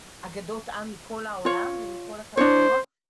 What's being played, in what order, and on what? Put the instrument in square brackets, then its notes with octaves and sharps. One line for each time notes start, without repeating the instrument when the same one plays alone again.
[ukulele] F4 C#5
[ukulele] D4 E4 C#5 [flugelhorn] C5